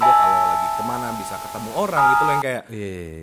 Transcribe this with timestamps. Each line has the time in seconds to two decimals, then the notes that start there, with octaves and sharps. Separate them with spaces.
0.01 E5 G#5 A5 B5 E6
1.96 G#5 A#5 B5 D#6 F6